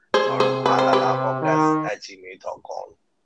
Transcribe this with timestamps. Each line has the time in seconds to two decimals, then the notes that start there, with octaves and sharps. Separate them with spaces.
0.14 G#4 C5
0.27 C3
0.40 G#4 C5
0.65 C3 B4
0.79 C5
0.93 G4 B4
1.03 C3
1.42 D#3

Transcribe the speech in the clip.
ကျွန်တော်တို့ balala podcast@gmail.com